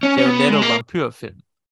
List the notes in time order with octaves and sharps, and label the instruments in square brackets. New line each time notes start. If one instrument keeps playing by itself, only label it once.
[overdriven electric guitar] C#4
C#4
B3
G#3
A#3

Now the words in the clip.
Jared Leto vampyrfilm,